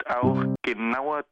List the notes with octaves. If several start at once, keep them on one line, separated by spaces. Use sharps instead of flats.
C3 G3 C4 G4